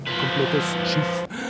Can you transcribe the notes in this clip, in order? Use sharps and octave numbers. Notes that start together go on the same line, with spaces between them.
F3 B4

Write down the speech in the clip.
Ein komplettes Schiff,